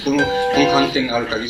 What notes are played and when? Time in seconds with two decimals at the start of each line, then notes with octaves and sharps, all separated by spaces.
0.19 B4 G5
0.55 F4